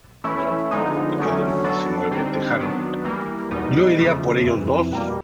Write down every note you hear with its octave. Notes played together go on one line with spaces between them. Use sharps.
E3 A3 C#4 E4
D3 F3 G#3 B3 D#4
D3 F#3 A3 C#4
F#3 B3 D4 F#4 A4
D3 G3 C4 D#4
D#3 F#3 B3 D4
E3 G3 A#3
E2 B2 G3 B3 D#4
E2 C#3 F3 A3
F2 C3 E3
B2 G3 A#3